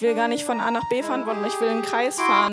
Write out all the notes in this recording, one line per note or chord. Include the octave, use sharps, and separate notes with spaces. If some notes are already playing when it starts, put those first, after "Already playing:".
D4
A#5
G#3 E4
G4 G#4
E4 F#4 C6 D6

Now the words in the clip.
will gar nicht von A nach B fahren, sondern ich will einen Kreis fahren